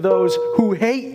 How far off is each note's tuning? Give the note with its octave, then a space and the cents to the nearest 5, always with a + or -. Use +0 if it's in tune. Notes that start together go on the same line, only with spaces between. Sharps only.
A#4 +45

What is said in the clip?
those who hate